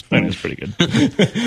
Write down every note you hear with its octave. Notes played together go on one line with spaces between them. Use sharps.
F3 G#3 C4 D#4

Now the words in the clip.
I mean, it's pretty good.